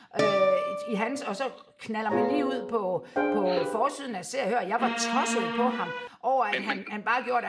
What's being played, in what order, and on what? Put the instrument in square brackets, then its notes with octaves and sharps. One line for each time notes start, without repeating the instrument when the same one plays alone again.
[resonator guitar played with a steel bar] D5
[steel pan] B3 F4 G#4 C#5 G#5 A#5
D4 G#4 C5 F5 G5
G4 B4 G5
[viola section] A#3
B4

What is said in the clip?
øh, i hans, og så knaller man lige ud på, på forsiden af Se og Hør. Jeg var tosset på ham over, at han, han bare gjorde det.